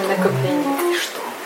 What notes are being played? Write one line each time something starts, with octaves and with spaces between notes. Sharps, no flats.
F#3
C3
D4
C#4
F4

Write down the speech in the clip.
на накопление. И что?